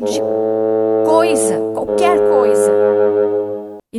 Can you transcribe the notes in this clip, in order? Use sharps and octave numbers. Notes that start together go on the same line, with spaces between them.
G#2
A2
G#2